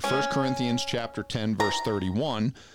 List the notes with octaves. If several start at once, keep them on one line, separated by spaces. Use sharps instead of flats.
C#4
A#5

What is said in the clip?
First Corinthians chapter 10 verse 31,